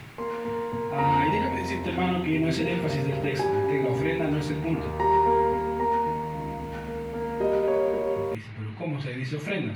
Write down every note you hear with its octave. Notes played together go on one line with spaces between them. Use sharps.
A#3 C6
A#3
A#3
F2 A#5
F2
C3
F2
C3
C3
A#3
G2
G2
G3 G#5
C#3
D#2
D#2
D#3
D#2
G3 A#5
A#3
A#3
A#3 A#5
D#3
C#2
A#3
A#3
A#3
G3 D#5
A#3 C#5
G3 C#5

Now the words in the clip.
Ah, y déjame decirte, hermano, que no es el énfasis del texto. La ofrenda no es el punto. Dice, pero ¿cómo se dice ofrenda?